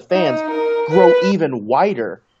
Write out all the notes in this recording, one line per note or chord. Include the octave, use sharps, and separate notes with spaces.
D#4
A#4
B4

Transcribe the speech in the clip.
fans grow even wider.